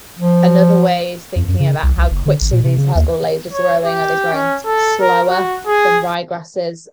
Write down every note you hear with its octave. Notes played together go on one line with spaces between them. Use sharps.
F3
F2
F#2
C#3
C2
C2
F#1
D3
G#1
A#2
C3
C#3
D#2
C#5
G4
C#4
A4
A#4
F#4
G#4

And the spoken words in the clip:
Another way is thinking about how quickly these herbal leys are growing. Are they growing slower than ryegrasses?